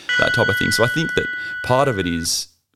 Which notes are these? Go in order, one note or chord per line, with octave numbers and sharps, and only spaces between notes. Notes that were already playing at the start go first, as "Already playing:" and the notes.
F#6 B6 F#7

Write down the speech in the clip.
that type of thing. So I think that part of it is